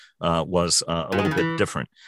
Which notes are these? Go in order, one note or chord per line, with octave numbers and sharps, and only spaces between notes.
A#2
G#3
D#3
C#3
E3